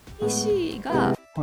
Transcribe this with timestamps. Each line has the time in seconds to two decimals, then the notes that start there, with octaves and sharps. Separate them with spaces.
0.21 A2 G#3 B3
0.89 C3 G#3 B3 E4